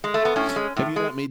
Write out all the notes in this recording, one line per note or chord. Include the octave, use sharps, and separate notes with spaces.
G#3
A3
B3
A2 C#4
G#3
A2
G#3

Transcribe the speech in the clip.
Have you not made